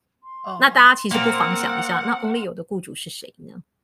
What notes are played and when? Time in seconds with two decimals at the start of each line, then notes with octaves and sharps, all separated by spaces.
0.23 C6
1.11 A#3 C4 F#5